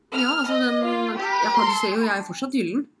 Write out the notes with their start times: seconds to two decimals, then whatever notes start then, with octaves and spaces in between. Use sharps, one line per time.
0.13 F6
0.47 D#5
0.84 F4
1.17 G4
1.56 C6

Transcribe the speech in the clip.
Ja, altså den har, Du ser jo, jeg er fortsatt gyllen.